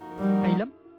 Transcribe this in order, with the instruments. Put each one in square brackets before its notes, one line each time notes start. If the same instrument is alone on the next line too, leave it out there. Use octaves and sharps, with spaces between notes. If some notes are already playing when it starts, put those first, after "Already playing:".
Already playing: [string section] F3 A#3 D#4 F#4 A#4
[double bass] G3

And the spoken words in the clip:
Hay lắm,